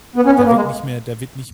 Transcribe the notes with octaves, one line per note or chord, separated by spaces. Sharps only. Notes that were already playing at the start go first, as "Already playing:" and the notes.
B3
C#4
B3
A#3
G#3